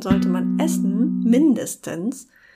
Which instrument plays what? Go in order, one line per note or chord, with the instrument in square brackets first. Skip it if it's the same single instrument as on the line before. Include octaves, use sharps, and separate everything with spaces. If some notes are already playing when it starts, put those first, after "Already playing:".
[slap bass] F#3 B3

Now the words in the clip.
sollte man essen, mindestens,